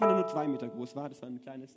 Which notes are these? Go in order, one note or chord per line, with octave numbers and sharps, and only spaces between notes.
A4 E5 G#5 B5 D#6 E6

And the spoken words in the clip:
wenn er nur zwei Meter groß war, das war ein kleines